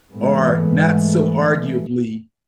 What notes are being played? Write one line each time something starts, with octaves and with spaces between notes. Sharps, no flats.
G#2 E3 G#3 A3 B3